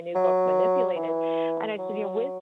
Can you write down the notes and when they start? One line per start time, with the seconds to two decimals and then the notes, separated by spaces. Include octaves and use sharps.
0.15 F#3
0.96 E3
1.79 F#3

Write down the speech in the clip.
new book, Manipulated. And I said, you know, with